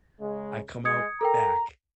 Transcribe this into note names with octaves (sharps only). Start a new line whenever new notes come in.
C#3 G#3
G#3 D#6 G#6 C#7
A4 A#4 G5 A#5